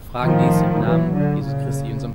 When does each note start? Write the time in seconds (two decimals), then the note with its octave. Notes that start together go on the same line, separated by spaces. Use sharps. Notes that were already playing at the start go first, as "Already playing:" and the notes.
0.23 A2 D#3 F3
0.84 E3 F#3
1.14 D3
1.44 A#2 C#3